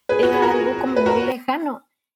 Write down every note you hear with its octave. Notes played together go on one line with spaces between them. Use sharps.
G#4 B4
F#4
G#4
F#4 A#4
B4
F#4 A#4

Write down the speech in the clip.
era algo como muy lejano.